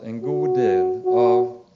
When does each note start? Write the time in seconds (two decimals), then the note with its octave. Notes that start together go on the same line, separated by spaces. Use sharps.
0.24 F#4
1.05 F#4